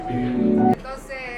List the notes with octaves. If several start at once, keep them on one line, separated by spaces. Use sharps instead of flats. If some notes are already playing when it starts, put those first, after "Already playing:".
Already playing: F#5
B2
F#3 A3 D4
B2 F#5